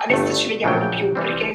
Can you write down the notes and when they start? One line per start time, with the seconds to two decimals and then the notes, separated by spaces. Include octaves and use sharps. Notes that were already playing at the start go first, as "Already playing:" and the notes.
0.10 G1 G2 A3
0.64 A#1 C#3 F#3 D4 G5
1.15 E3 G3 C4